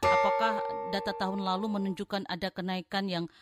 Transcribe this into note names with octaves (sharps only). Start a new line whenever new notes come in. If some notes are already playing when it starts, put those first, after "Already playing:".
A#4 C#5 A5 D6 C7